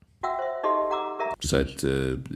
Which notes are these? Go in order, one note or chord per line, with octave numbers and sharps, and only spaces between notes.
F#4 E5 F#5 G5 E6
C5 E5
D#4 G4 A4 D#5 E5 C6
G4 F#5 A#5 D6 E6
G4 A#4 E5 A#5